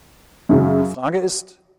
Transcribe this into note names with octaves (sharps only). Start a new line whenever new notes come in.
F#2 C#3 F#3